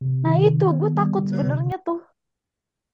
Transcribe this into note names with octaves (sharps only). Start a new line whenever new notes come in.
C3
D#3
D#3
B3
G3
D3
C3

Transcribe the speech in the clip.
Nah itu gue takut Eh, sebenarnya tuh.